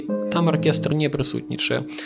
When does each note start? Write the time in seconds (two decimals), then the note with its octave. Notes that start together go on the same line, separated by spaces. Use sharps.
0.09 G#3 C5
0.33 E3
0.59 A2